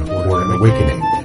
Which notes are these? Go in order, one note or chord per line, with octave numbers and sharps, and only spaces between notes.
D#5
D6
C4
A5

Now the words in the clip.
for an Awakening